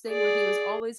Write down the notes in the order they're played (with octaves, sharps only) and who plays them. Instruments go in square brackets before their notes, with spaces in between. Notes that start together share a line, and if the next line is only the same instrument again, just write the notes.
[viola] G#4 [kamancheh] D5